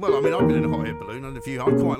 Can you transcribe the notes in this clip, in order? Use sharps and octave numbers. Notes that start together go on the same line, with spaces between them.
G#4
B4
E2 D#3 A#3 A#4
B2 A#3 C#4 G#4